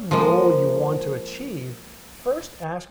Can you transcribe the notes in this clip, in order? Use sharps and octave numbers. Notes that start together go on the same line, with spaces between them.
F3 G#3 A#3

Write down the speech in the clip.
goal you want to achieve, first ask